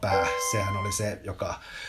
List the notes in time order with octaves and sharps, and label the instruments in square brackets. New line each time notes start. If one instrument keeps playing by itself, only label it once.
[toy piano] B4 D5 G5 [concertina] C6